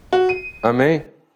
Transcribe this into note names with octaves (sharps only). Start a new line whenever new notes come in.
F#4
D#7